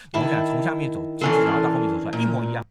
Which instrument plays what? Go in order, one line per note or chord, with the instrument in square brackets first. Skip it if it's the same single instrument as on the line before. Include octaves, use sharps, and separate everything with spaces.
[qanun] D#3 E4 A5
[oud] E3 D4 A4 [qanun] C#4 A#4 C6
[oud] A#2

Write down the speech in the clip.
我跟你讲，从下面走进去，然后到后面走出来，一模一样。